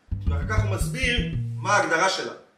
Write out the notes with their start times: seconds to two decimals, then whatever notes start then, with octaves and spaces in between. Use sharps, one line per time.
0.12 G2
0.27 E2
0.42 G2
0.57 G#2
0.81 D#3
1.03 E3
1.18 E3
1.33 A#2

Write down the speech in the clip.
ואחר כך הוא מסביר מה ההגדרה שלה.